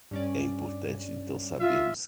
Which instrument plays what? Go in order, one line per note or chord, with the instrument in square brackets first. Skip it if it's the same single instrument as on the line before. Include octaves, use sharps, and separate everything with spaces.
[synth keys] G2 C#4 D5
[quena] F4 [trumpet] E5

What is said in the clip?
é importante então sabermos